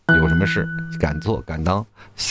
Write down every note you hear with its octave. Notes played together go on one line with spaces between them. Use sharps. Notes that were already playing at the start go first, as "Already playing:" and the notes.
E3 F#6